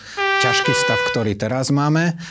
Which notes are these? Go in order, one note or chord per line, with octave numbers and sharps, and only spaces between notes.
G4
B4